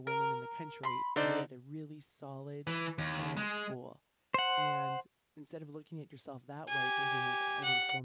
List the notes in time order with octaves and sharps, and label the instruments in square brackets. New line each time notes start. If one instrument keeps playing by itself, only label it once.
[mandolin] A#4
B5 C6
[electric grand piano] D3 D#4 D5 [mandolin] C5
[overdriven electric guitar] E3
D#2
G#3
[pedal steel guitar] C5 F#5
[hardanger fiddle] G4 G#5
F#5